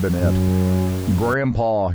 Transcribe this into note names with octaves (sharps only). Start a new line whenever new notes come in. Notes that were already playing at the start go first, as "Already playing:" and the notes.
F#2